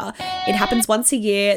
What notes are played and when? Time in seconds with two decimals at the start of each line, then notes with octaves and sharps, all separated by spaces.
0.21 F#4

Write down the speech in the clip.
It happens once a year.